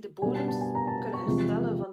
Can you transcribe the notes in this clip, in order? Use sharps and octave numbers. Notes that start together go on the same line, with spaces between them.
B2 G3 B3 D4 G#5
A5
A5
G#5
A#5
A5
C#6
E2 C3 F3 G#3